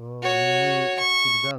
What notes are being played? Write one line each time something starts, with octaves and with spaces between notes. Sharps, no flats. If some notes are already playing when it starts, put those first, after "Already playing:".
F#4 C#5
C#6